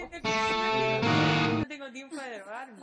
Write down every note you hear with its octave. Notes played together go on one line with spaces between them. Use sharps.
A3
C3
A2 D#3 A#3 F#4 D#6